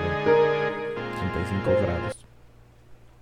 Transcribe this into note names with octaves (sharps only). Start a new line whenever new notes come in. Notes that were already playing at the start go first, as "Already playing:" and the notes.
Already playing: D3 G#3 D#4 G#4
A#4
A#2 G#3 C4 F4
C5